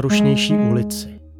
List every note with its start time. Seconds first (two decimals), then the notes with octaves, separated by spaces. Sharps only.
0.09 G#3
0.50 G#3